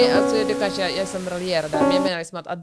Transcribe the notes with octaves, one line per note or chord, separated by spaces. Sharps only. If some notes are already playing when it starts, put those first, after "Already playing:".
Already playing: B3 C#4
C#4
D4
C#4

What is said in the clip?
Men alltså, det kanske jag, jag liksom raljerar där, men jag menar liksom att, att